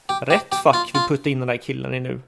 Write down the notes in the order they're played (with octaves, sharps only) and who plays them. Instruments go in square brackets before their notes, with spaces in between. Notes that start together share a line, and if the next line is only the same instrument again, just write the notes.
[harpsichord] G4
G4
G4
F4
F4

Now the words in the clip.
rätt fack vi puttar in den här killen i nu?